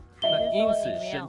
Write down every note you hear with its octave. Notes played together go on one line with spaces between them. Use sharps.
D#5 E5 G7